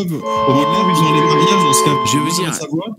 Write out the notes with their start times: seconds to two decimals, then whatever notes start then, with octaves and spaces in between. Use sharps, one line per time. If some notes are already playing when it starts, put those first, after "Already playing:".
0.23 A3 C#5 C6
1.08 F#4 G4 A4